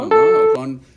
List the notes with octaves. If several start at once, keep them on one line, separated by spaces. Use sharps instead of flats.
A4